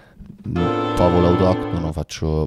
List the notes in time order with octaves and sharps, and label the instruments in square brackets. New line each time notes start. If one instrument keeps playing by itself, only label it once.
[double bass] A2 C4 [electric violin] B3 D4 [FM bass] F4 [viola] A4 A#4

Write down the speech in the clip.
il popolo autoctono faccio.